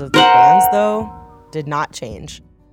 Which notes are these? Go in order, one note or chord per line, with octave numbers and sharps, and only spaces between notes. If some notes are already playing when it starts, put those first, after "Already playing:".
A#4 C5 F#5